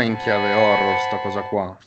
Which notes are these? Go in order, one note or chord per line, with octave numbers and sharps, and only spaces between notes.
C5 F#5 G#5 A5 B5